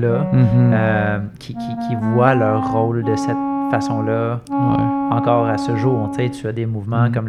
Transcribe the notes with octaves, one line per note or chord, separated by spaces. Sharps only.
F#3
A#3
A#3
A3
C4
C#4
C#4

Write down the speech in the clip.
là, mm-hmm. qui, qui, voient leur rôle de cette façon-là. Encore à ce jour, tu as des mouvements mm-hmm. comme